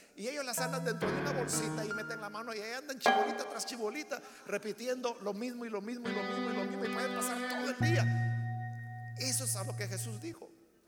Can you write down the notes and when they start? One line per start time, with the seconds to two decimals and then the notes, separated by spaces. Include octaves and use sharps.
0.57 E3 E5
1.02 G1 C#2 F#3 E4 A4 C5
1.53 D#3 A#3
1.91 F6
3.06 A#3 G#4 G5
6.06 G3 B3
6.85 B3
7.80 A#2 F#5 A#6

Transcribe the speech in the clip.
Y ellos las andan dentro de una bolsita y meten la mano y ahí andan chibolita tras chibolita, repitiendo lo mismo y lo mismo y lo mismo y lo mismo. Y pueden pasar todo el día. Eso es a lo que Jesús dijo.